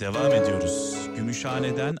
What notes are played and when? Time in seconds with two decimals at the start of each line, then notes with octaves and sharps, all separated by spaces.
0.13 A#2 D3 C#4 G#5
0.30 G#2 C#5 F#5
0.92 B4 E5 F#5
1.47 F#2 F3 A3